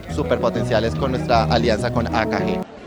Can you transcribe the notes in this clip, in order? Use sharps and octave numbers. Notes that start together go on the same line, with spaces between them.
E2
B3
F#3
B2
E2
D#2
F#3
D#3
D#2
E2
G3
B2
E2
D#4
A3
F#3